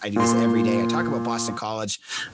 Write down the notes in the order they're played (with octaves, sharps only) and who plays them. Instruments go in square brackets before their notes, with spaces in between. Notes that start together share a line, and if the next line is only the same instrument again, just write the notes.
[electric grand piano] A#2 C6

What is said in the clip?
I do this every day. I talk about Boston College.